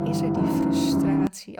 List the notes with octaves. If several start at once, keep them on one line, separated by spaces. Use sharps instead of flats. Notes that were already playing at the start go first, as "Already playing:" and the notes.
Already playing: G1 G2 E3
F#1 F#2 E3 A3 D#4
F#2 D#3 G3